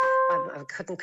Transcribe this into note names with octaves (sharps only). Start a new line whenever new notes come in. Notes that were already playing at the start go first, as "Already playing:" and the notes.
Already playing: C5